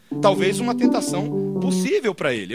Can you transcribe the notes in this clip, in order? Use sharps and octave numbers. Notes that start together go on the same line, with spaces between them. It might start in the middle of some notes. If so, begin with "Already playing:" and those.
D3
G3
B3
D4
D3
G3
F#3